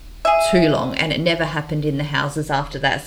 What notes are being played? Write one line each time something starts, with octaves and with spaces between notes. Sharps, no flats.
G#4 E5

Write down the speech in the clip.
too long, and it never happened in the houses after that.